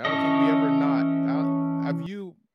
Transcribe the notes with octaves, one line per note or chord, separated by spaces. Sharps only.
E3 C#4 A4 D#5